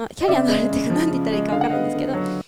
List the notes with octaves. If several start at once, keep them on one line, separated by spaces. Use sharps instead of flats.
D#5
C#3 D5 E5
G#3
C#3
F3
C#3
G#3
D3 F5
F#5
B3 D#5 F5
D3
F#3